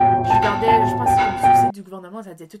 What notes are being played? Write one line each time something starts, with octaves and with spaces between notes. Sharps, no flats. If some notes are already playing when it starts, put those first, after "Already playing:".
Already playing: G5
A5
A5
G5
G5